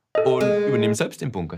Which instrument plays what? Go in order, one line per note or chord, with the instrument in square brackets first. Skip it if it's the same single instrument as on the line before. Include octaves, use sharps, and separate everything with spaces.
[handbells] A4 D#5
[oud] G#3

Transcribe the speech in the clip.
und übernehmen selbst den Bunker.